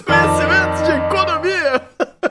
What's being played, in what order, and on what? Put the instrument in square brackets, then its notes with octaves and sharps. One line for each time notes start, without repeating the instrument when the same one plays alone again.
[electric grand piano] F2 D#3 [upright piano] D5 A5 [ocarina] D#5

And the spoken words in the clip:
conhecimentos de economia